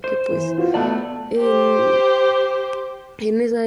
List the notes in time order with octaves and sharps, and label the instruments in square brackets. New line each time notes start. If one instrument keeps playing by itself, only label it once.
[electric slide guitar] C5
[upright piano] E3
F4 F#4 B4
[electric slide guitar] A3 B3 D5 [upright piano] A5
[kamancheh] G4 C5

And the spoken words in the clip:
que pues en, en esa